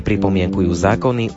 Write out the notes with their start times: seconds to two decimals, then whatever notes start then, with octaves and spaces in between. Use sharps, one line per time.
0.16 G2
0.44 G2
0.73 F2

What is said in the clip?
pripomienkujú zákony,